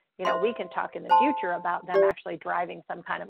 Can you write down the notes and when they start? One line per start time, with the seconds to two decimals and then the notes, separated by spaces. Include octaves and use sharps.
0.25 C5 E5 C6
1.09 C5 A5 C6
1.94 G4 D5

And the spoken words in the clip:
you know, we can talk in the future about them actually driving some kind of